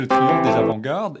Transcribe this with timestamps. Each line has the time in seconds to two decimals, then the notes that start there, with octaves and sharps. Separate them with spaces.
0.11 C4 G4
0.29 E3
0.47 A3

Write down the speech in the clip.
le triomphe des avant-gardes